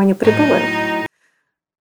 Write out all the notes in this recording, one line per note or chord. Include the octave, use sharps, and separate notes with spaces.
A2 F#3 D#4